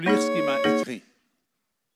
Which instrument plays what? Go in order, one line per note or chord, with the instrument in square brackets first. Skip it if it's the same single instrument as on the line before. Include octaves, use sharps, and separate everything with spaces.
[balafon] A#3 D#4 G#4 [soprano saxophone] C#5
[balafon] A#3 D#4 G#4